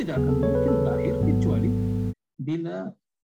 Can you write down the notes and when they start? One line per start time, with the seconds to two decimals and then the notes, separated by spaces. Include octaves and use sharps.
0.16 D#2 C#3 F#3 B3 G#4
0.29 A4
0.43 C#5
0.55 B4
0.68 A4
1.20 G#1 G#2 F#3 B3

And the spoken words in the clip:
tidak akan mungkin lahir kecuali bila